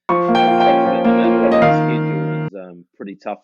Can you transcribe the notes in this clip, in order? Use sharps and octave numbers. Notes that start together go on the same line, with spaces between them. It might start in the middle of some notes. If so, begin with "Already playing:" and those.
F3 C#6
A#3
G5
F4
G5
C#4
F3
A#3
F4
C#4
D#5
D#3 F5